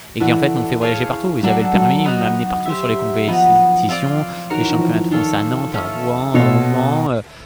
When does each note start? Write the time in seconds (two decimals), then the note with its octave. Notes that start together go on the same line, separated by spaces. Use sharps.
0.20 E3 A3 D4 F#4
0.81 G#4 C#5 F5 A5
1.43 F#3 D4 F#4 A4
1.74 F#3
2.05 B3 D#4 F#4
2.66 G4 C5 E5
3.27 F3 B3 D#4 F#4 B4
3.89 C4 F4 A4 D5
4.50 D#3 F#4 A#4 C#5
4.60 E3
4.70 D#3
4.77 F3
4.81 E3
5.11 D#3 D4 F4 A4 C#5
5.73 A3 C#4 F4 A4
6.34 B2 F4 A4 C#5